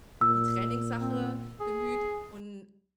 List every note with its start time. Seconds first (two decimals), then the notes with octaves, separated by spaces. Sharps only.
0.21 A#2 E6
0.99 C4
1.60 G#4